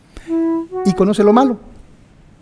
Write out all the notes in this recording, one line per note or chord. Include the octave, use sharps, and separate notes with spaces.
E4
F#4
G#4